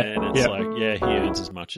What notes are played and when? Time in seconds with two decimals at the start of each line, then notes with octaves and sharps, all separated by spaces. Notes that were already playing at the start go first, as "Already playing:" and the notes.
0.16 C#2 C#3 F#3 A3
0.59 A3
1.02 C#2 C#3 F#3 F#4
1.23 E4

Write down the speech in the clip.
and it's yeah. like, yeah, he earns as much